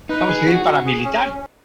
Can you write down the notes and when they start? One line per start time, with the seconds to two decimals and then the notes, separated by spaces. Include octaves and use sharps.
0.09 D#4 B4
0.29 G#4
0.48 F#4
0.86 G#4
1.04 C#4
1.24 C#4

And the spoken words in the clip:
vamos a decir paramilitar,